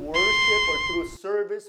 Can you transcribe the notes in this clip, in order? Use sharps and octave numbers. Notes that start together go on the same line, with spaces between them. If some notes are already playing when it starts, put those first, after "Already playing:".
C6